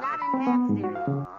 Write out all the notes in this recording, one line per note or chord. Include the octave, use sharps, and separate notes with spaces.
E6
B5
C4
B3
G#2
F#4
F5
C#3